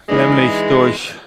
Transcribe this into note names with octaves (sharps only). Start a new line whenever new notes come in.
E3 G#3 D4 D#4 G#4